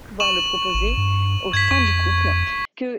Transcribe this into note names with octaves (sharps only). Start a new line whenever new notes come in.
C#6 E7 F#7
G#1
G2
G2 G#6 B6
F2 C#6